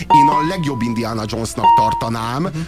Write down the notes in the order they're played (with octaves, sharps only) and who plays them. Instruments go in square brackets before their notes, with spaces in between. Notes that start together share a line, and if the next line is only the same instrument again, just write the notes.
[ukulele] A#5
B5
A#5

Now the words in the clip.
Én a legjobb Indiana Jonesnak tartanám, Mhm.